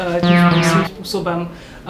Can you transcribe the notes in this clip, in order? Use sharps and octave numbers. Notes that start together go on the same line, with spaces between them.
F3
E3